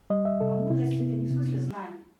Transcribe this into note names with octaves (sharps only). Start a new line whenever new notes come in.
G3 D#5
E5
C3 A4
C3 E4
B3
C3